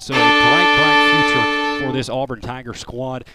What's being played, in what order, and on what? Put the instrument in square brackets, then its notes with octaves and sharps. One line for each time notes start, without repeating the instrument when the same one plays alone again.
[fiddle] D4 A4